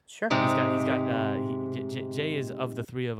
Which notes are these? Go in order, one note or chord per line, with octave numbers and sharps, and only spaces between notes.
G#2 C3 G#3 D#4 G4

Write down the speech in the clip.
sure He's got he's got uh he J- J- Jay is of the three of